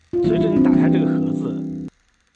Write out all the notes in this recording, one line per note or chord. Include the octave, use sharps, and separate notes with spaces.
F4
E3 G3 A#3 E4
D4
C4
E3 G3 A#3